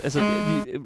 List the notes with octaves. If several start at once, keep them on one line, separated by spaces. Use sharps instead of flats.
G#3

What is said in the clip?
Altså, vi,